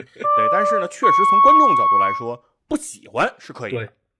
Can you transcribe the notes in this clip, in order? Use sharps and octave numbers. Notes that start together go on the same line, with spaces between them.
D5
C#6